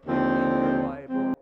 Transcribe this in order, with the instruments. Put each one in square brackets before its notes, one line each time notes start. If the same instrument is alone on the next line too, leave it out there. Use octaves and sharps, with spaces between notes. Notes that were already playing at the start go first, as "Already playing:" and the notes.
[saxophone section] D#2 D3 F3 C4
C3 F3 G#3 C4